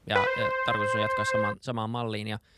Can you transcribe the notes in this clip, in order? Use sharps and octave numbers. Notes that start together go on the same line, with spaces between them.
B4
C5